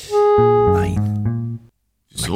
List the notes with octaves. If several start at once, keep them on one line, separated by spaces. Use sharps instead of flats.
G#4
A#2
F#2
G#2
A#2